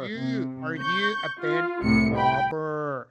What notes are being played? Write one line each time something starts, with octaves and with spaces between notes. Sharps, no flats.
C3
C#6 G6
F4
C2 A2 C3 C#7
G5 B5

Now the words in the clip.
Are you? Are you a Ben Copper?